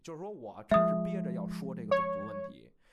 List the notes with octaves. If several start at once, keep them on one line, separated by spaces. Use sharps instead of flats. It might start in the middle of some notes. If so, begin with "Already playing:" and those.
F3 G#3 E5 D#6
C#5